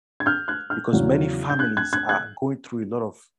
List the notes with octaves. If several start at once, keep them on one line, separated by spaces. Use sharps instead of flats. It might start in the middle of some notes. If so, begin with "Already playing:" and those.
G#6
F6 G6
F#6 G#6
F6 G6
E2 C#3 F#3
G6
F#6 G#6
F#6 G#6
F#6 G#6
F#6 G#6